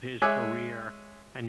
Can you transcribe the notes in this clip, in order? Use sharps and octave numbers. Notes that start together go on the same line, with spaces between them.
G#3 C#5 E5 G#5 D6 F#6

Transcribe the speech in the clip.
his career and